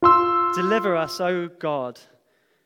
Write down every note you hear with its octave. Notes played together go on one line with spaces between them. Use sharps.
F4 C6 E6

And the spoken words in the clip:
Deliver us, O God,